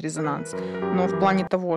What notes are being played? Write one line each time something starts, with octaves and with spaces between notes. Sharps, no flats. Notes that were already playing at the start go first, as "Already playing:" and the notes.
A#4
E3 B4
F#2 A#4
A#4
F#2 G4
E3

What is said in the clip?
резонанс. Но в плане того,